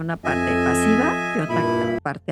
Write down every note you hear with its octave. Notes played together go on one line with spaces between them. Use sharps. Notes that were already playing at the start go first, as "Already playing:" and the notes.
F2 D#5 E5 G#5
G2 A#2 E4 B5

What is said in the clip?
una parte pasiva y otra parte